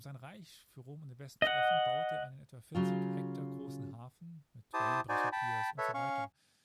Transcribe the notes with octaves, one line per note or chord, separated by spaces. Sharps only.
D#5 F#5
C#3 F#3 F4
E4 G4 C5 A5 D#6
D#4 F#4 C5 D5 G#5
G5 A5 B5
A4 B4 C#5 E5
C#4 F5 C#6